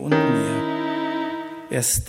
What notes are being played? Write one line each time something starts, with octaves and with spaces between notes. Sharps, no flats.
D#3 C#4 D#4 E4